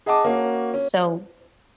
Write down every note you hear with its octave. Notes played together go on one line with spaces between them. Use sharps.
G#4 D#5 F#5 A5 D6
A#3 C#4 F#4
C#4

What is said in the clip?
So